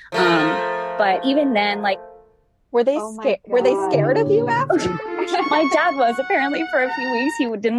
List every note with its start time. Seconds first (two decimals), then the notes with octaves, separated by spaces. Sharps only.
0.12 F3 A3 A#4
3.61 G4
3.78 E4
3.93 D3
4.09 C#5
4.26 A#2
4.41 B2
4.77 A4
5.08 F4
5.39 C#6
6.04 F#5
6.88 A#5